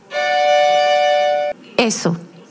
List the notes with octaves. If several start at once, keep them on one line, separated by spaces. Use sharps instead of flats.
D5 F#5